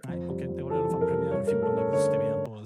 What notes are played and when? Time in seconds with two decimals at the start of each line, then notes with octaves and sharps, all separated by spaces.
0.08 F2
0.29 G3
0.49 F2
0.70 E3 A4
0.90 F2
1.01 A#4
1.11 G3
1.31 G2 C#5
1.47 A#4
1.52 A3
1.62 A4
1.72 C#4 C#5
1.93 D3 C#5